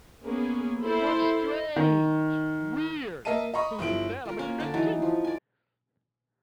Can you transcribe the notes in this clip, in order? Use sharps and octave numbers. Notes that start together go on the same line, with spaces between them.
A#3 B3 C#4 G#4
E4 A4 C5 B5 C6
D#3
A#3 A#4 D#5 E5 A5 D#7
D#5 A#5 B5 C#6 D#6
G1 F3 E4 D7 F#7
F4 A#4
A#3 C#4
D3 D4 D5 A5
E3 F#3 D#4
F3
D5 G#5